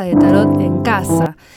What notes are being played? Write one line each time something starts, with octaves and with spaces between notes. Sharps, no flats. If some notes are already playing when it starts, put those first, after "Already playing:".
G2 D3 C4 E4
E3